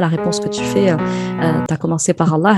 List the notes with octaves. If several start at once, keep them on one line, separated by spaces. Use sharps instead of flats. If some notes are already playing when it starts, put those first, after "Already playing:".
G#3
B2
F#3
B2